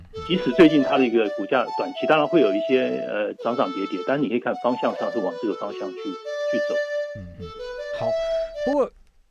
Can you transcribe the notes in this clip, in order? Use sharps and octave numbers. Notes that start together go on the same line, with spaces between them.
A4
B4
E5
D5
E5
F#5
D5
F#5
A5
F#5
E5
E5
E5
B4
A4
F#5
A5
F#5
B4
D5
D5
B4
A4
F#4
A4
D5
A4
B4
D5
E5
D5